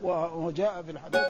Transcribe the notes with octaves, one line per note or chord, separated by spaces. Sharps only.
C#5 F#5 G#5 F#6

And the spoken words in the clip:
وجاء في الحديث